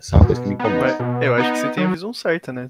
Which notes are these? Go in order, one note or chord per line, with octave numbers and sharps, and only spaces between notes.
B2
B3 D#4
B2
B3 D#4
F#3